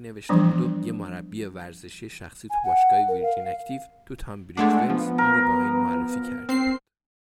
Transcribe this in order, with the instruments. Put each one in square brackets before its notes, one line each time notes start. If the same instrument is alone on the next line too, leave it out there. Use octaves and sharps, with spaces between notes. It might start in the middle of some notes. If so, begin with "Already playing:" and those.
[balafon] E3 F3 G3 B3 D4
[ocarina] G#5
F#5
A#4
F5
[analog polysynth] G#3 A3 D4 [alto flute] F#5
[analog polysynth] F3 [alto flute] B3
[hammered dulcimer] A#4
[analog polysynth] C4 C7